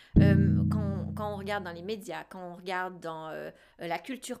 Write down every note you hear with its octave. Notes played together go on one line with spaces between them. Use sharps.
F#2 B2 D#3 G#3